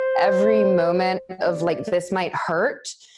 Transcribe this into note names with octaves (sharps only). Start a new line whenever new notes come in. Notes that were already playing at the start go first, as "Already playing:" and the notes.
Already playing: C5
B2 A3 C4
D3 G3 B3 D5